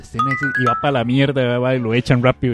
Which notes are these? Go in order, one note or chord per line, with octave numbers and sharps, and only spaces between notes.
D#6
B6
F#6
G#6
E6